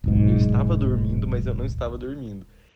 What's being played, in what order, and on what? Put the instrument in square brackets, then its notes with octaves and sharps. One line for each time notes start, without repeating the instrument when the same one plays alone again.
[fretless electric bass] D1 B1 G#2